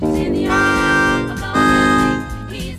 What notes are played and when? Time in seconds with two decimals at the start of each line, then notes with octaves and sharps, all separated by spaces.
0.02 D#2
0.25 G1
0.50 G4 A#4 C5
1.54 G#1 C5 D#5 G#5